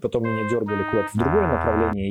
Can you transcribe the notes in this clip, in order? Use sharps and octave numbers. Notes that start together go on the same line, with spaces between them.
C5
D#4
E2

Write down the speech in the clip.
потом меня дергали куда-то в другое направление.